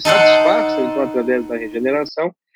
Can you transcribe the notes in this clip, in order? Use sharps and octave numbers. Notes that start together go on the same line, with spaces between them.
D#4 A4 C5 F#5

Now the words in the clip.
satisfaçam, então, através da regeneração,